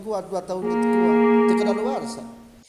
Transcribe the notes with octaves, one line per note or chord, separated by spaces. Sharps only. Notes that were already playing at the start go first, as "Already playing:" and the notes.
A#3 G#4